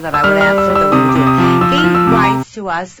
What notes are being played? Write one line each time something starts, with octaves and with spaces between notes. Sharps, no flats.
E6
G3 F6
F6
G3
E6
G3
E6
C3 D#6
D6
C3
D#6
F3
D6
F3 E6
F6
F3
E6
C3 D6
A#5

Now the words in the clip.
that I would answer that we would do it. He writes to us.